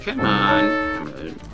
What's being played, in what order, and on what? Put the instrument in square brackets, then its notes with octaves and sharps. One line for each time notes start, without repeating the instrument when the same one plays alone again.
[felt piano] C2 C3 [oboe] A4
[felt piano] D#4 C#5 A5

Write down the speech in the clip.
come on,